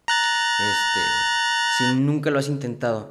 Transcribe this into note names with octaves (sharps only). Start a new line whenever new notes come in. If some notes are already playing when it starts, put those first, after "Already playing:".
A#5 F#6 A6